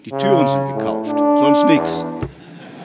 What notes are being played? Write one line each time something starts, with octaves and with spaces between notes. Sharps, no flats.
C#3
A2
D4
E2